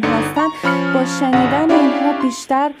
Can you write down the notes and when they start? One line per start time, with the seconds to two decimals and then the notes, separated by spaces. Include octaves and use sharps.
0.03 G1 D3 D#4 C#7
0.36 A#5 C#6
0.63 F3 C#4 B5 F6 C#7
1.33 A1 D2 C#3 F#5
1.69 C#4 D4 E4 G4 F5 B5
2.21 C6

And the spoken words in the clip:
هستن با شنیدن اینها بیشتر